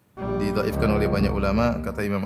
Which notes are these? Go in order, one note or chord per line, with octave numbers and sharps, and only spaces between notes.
A#1 G3
C#2 F3
F1 C2
D#2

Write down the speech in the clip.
Didaifkan oleh banyak ulama, kata Imam